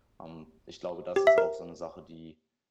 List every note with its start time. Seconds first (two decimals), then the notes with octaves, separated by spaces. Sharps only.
1.16 G4
1.27 E5
1.38 A#4